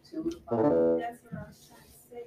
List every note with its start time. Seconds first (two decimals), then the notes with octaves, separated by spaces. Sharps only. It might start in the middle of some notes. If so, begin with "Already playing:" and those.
0.51 A#2
0.57 A2
0.63 D3
0.69 E2